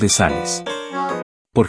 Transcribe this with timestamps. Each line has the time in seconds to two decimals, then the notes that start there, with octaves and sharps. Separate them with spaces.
0.09 D6
0.29 F3 B4 D5 F#5
0.66 D4 A#4 C5 C#5
0.91 F#3 C#4
1.09 F3 B3 D#4 G#4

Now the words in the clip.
de Sales. Por